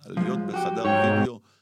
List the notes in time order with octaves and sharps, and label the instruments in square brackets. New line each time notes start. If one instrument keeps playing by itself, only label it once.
[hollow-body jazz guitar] F3 G#3
F#4 G4
[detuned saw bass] G#2 [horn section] C#5 G5